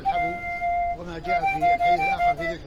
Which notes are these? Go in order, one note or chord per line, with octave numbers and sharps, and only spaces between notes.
G5
F5
F5
G5
F5
F5
G5
F5
E5